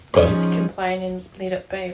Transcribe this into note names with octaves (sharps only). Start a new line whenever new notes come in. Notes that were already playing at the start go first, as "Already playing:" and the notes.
F3 C#4 D#4 G#4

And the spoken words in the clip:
You just complain and let it be.